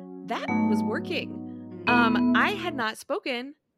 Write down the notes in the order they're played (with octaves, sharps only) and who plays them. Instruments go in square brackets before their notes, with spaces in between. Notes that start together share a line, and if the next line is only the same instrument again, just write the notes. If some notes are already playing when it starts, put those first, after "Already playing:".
Already playing: [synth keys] F#3 C#4
[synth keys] G#2 F#3 B3 D#4 [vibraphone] A3
[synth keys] E2 B2 A3 E4 [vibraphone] B3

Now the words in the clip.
that was working Mhm. um i had not spoken